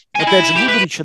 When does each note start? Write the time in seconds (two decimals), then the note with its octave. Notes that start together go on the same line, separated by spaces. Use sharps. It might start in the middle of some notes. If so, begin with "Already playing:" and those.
0.15 D#5 G#5
0.27 E4
0.56 G4
0.68 B4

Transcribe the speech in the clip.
опять же, Гудурича,